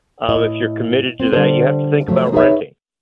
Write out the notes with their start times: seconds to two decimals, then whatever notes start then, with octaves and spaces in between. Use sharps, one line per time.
0.29 A2 E4 D#5
1.20 C4
1.32 D3 G3 D4 G4 A4 C5
2.08 C3 F3 F#3 A3
2.33 D#4 G#4 A4 B4 C#5 E5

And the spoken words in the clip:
um, if you're committed to that, you have to think about renting.